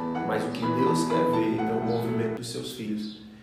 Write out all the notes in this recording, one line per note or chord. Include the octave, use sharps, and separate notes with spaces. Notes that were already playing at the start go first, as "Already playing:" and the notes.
Already playing: E2 E3 B3 A5 B5
E3 B3 F#5
E2
E3 B3 B5
B5
E2 A5
E3 B3 B5
A2 A5
F#3 A3 F#5
A2
F#3 A3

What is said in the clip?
Mas o que Deus quer ver é o movimento dos seus filhos.